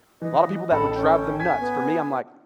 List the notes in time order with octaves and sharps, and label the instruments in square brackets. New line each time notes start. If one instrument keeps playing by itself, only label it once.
[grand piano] E3 [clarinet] B4 [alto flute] D#5
[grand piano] A1 A4 [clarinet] A5 [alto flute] B5
[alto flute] C#4 [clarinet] G5
[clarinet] G#5 [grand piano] G#6 B6
[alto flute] B3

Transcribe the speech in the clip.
A lot of people that would drive them nuts. For me, I'm like,